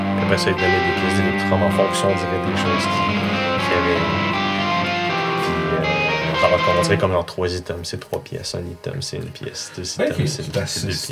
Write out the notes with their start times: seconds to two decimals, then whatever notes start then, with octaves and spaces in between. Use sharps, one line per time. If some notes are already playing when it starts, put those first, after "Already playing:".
Already playing: G2 F4
0.20 F3
0.58 F3 G4
0.96 G2
1.33 G2
1.70 F3
2.09 F3
2.46 G2
2.57 C4
2.65 C#4
2.74 E4
2.84 G2 F4
3.09 G#3
3.16 A#3
3.21 F3 G#3
3.33 C4
3.58 F3 C#4
3.95 G2 E4
4.33 G2 G4
4.58 F4
4.71 F3
4.84 F4
5.09 E3 G4
5.46 F2
5.84 F2 G#4
6.09 A#4
6.21 E3
6.34 C5
6.58 E3 C5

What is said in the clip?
puis après ça, ils donnaient des pièces d'électrum en fonction, on dirait, des choses qu'il y avait. Hein. Puis, euh, genre, comme on dirait comme genre trois items, c'est trois pièces. Un item, c'est une pièce. Deux items, Ok, c'est deux pièces.